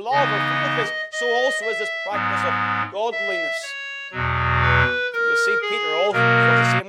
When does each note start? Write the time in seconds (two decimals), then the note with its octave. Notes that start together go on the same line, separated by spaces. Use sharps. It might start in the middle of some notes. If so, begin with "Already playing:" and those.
0.11 C#3 E3 B3 D#4 D#5
1.12 D#5
1.61 E5
2.12 G#2 F#3 B3
3.12 E5
3.62 C#5
4.11 E2 B2 F#3
4.62 B4
5.12 A#4
5.61 G#4
6.12 B2 F#3 A#3 A#4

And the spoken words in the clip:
love, or faith is, so also is this practice of godliness. You'll see Peter also does the same.